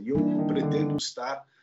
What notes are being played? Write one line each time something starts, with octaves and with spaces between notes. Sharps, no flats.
E3 G3 A#3 D4
D#3
D3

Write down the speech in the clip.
E eu pretendo estar